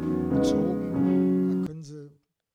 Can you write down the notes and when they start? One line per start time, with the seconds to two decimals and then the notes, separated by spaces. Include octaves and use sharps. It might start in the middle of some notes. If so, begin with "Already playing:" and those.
Already playing: E2 D#3 F#3 C#4
0.30 C#3 G#3 B3 D#4
0.92 F#2 C#3 F#3 C#4